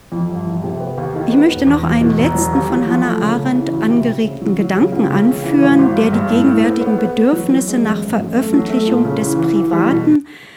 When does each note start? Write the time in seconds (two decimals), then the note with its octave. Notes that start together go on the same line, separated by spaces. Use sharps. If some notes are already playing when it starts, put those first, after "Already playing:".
0.12 F2
0.30 G1
0.47 F2
0.64 C3
0.80 B3
0.98 D#2
1.15 D#3
1.32 B3
1.50 E1
1.66 E2
1.84 E2
2.01 B2
2.18 E1
2.35 F#3
2.53 D#2
2.70 F#3
2.87 F3
3.04 A3
3.21 C#3
3.39 C#3
3.55 E3
3.73 D2
3.90 C3
4.07 C3
4.24 C#3
4.42 F#3
4.58 F#3
4.76 C#3
4.92 C#2
5.10 C#3
5.27 C#3
5.44 E3
5.62 G#1
5.79 G#1
5.96 G2
6.13 G2
6.30 A2
6.47 A2
6.64 B3
6.81 B3
6.98 B3
7.16 B3
7.33 F#3
7.49 F#3
7.68 G#3
7.84 F#2
8.02 G#1
8.19 F#2
8.36 A3
8.53 F#3
8.70 A3
8.87 A#2
9.05 C#3
9.22 E3
9.39 E3
9.56 E3
9.72 G3
9.91 B2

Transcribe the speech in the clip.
Ich möchte noch einen letzten von Hannah Arendt angeregten Gedanken anführen, der die gegenwärtigen Bedürfnisse nach Veröffentlichung des Privaten